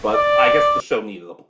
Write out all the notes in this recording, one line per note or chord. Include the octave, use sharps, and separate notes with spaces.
D5